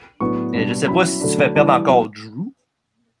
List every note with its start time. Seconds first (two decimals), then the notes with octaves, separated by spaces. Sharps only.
0.20 A2 F#3 B3 D4 C#6
0.54 B2 G3 D4
0.87 F#3 C#4 E4 B5
1.21 D3 F#3 A3 D4
1.55 E3 G3 D4 A5
1.89 F#3 B3 E4